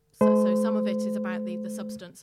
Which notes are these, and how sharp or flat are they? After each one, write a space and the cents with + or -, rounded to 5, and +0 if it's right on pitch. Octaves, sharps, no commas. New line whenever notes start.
G#3 +45 C5 -30